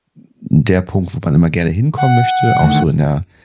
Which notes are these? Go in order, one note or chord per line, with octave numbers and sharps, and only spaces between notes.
F#5
D3 D#3 A3